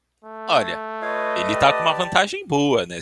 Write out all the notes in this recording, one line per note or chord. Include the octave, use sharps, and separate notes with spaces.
A3
F4 B4 C#5 D#5 F5
G4 D5 A5